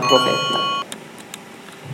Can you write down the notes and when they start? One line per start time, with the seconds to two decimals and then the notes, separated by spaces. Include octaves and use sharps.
0.02 C#6
0.09 F#7
0.16 F6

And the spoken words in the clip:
profeettaa.